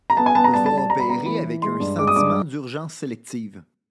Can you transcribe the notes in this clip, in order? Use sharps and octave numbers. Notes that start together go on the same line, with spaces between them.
A#5
B3 A5
G#5
B3 A5
A#5
G3 A5
A5
G3
A5
G3 A#5
B5
B3 A#5
E3 B5
E3
G#3 C6
G2
G#3 D6
D#6
G2 D6